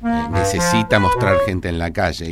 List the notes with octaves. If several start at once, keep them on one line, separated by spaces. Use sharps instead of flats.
A#3
G2
F3
B4
B2
C#5